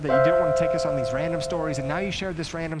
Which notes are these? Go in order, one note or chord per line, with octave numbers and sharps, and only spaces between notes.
C5 E5 F5